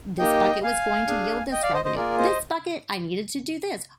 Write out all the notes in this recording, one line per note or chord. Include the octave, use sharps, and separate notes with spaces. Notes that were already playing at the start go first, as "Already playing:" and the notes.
A#3 D#4 G4 D#5 G5
F5 G#5
D4 G#4
D#5 G5
D5 F5
C5 D#5
C5 D#5
A#3 F4 G#4 A#4 D5
C5 D#5